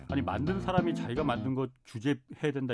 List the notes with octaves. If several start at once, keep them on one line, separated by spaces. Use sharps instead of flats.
F2
A#1 F2 A#2
E3 A3 B3 C4
D1 A1 D#3 A3
G#2